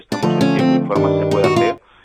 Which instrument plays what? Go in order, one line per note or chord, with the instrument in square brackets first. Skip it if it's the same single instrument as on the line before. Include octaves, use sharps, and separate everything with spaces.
[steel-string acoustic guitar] D4
[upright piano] D3 F3 A3 D4 [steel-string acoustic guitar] D#4
[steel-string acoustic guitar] C#4
C4
[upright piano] G2 D#3 G3 [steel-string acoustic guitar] D4
[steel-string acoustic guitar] D#4
F#4
F4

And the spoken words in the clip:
estamos en tiempo y forma, se puede hacer